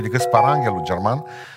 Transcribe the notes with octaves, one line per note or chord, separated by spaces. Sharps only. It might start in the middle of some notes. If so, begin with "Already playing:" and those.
Already playing: F#4
B4 F5
G#5
F#4 F#5